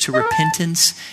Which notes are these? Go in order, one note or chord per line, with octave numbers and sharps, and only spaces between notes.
D#5
A4
A#4
A5